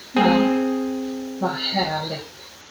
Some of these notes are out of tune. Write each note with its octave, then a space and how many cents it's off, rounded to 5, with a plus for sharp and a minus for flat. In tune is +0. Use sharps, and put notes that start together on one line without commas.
C4 +0 G#4 +0 G#5 +0